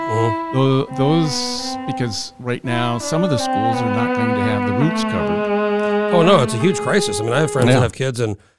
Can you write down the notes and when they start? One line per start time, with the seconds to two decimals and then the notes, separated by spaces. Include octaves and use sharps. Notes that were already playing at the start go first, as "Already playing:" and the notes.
Already playing: E4
0.88 C4
1.24 B3
1.60 C4
2.67 E4
3.03 D4
3.38 C4
3.74 B3
4.81 A3
5.17 G#3
6.25 A3
6.60 G#4
6.96 G#4
7.32 G#4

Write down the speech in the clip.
Mhm. Tho- Those because right now some of the schools are not going to have the routes covered. Oh no, it's a huge crisis. I mean, I have friends Yeah. that have kids, and